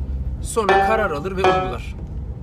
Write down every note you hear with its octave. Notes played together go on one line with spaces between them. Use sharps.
G3
F#3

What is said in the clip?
sonra karar alır ve uygular